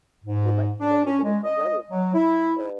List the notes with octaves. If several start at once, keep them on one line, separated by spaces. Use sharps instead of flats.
G#2
D4
C#4
G#3
D#5
F#3
E4